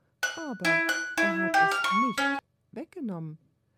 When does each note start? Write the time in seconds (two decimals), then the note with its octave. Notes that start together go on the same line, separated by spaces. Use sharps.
0.23 F#6
0.65 E4
0.89 F#6
1.18 E4
1.54 G4
1.71 F6
1.84 C#6
2.18 C#4